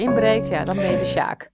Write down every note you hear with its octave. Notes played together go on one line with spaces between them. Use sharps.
C#2 C#3 F#3 C#5
D5
C#2 B2 F#3 C#5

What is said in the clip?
inbreekt, ja, dan ben je de Sjaak.